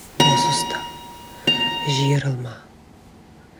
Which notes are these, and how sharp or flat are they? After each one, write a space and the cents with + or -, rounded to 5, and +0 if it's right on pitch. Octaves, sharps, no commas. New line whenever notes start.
A#5 +35
A#5 +5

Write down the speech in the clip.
бос ұста жиырылма.